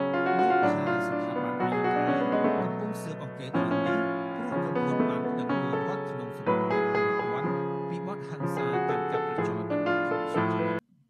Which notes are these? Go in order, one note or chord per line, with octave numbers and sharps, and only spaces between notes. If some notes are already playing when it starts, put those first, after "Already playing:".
Already playing: C#3 F#3 C#4
F4
F#4
F#4
F4
A2 F#3 D4
F4
D4
B3
B2 F#3 F#4
G#4
F#4
D4
C#4
B3
G#3
A3
B2 F#3
A2 F3 C#4
C#4
F4
C#3 F3 C#4
B3
G#3
A3
B3
C#3 F#3 C#4
A4
A2 F#3 B4
G#4
G#4
G#4
C#3 F3
C#3 F3
G#4
F#4
A4
A4
A2 F3 G#4
D4
F4
A4
A2 F3 A4
B4